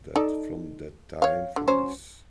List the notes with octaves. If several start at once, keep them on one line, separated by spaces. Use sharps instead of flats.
D#4 A4 D5
C#5 F5
D3
F#3 C#4 C5